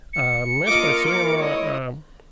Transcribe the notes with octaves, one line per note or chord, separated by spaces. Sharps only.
C#7
A#3 F4 A#4 D#5 D6
D6
G#3 E4 C#5 D#5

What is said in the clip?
Ми ж працюємо е,